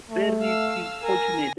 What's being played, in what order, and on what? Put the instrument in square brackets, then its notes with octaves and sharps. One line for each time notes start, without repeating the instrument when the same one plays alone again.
[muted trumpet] A3
[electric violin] F5 E6
[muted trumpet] A#4 [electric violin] G#5 A#6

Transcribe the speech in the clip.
very fortunate